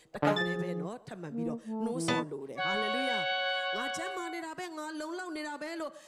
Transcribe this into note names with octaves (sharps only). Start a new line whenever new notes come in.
D3 F3 G#3
F3 G#4 A6
A#3
A3
E3
B3 A5
C#5 F#5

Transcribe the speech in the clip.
တခါတည်းပဲเนาะထပ်မံပြီးတော့နှိုးဆော်လို့တယ်ဟာလေလုယာငါချမ်းမာနေတာပဲငါလုံလောက်နေတာပဲလို့